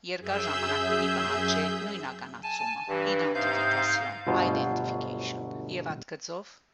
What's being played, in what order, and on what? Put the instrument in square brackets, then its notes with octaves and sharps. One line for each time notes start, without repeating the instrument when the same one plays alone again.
[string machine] F#2 G#4 E5 E6 G6
[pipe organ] G#5 A5
[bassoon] G2 [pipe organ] E3
[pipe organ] G#2 F5 G6 [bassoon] C3
[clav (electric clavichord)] G1 D2 B2 F#3 F4 C5